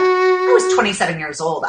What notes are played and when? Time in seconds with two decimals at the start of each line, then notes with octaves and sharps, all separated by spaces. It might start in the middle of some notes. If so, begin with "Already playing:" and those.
Already playing: F#4